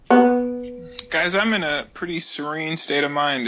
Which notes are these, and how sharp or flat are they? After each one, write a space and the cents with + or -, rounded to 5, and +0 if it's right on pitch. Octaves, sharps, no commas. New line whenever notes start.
B3 -5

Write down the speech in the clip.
Guys, I'm in a pretty serene state of mind.